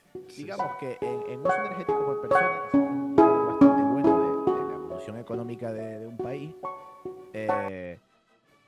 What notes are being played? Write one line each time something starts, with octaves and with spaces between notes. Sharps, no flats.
F#4
C#5 F#5 B5
G#4
C#5 F#5
G#4
C#5 F#5
C#4
E4 G#4
C#4
E4 G#4
F#4
C#5 E5
F#4
C#5 E5
F#4
C#5 F#5 A5 C#6
F#4
C#5 F#5 A5 C#6